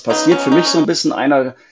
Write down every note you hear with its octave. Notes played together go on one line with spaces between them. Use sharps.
C#3 F#3 B3 D#4
C#4
D#4
C#4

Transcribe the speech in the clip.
passiert. Für mich so ein bisschen einer